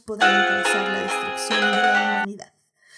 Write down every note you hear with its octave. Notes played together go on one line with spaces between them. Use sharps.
C4 F4 G#4 F#5
C4 F4 G#4
C4 F4 G#4
C4 F4 G#4 G5
F#5
F#5
F#5
D4 G4